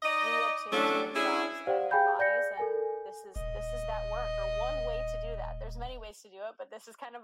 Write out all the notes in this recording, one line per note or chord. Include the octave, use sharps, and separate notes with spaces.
D#4 D5 D#5
E3 F#3 A3 C#4 D4
C#4 D4 E4 G#4
G4 C5 D5 F5 F#5
G#4 F5 G5 G#5 B5 G6
D5 G6 A#6 C#7
A4 A#4 G#5
D#1 D#5